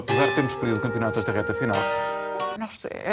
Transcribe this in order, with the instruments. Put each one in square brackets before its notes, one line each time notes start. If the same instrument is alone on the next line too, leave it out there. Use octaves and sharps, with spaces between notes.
[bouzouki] C3 G#5 A5
[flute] A#4
[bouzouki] G3 D#4
F#4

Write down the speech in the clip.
apesar de termos perdido o campeonato esta reta final, é,